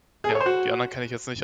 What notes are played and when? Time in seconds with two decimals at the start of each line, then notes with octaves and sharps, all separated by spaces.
0.24 G#4
0.30 A4
0.35 C#5
0.40 C5
0.46 F#4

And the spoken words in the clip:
ja, die anderen kenne ich jetzt nicht.